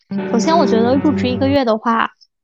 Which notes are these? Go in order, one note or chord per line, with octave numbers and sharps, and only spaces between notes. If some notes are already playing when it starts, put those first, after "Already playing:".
G3
D4 F#4
G3
E4 G4
G3
G2
F#3
G2
G2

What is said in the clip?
首先，我觉得入职一个月的话。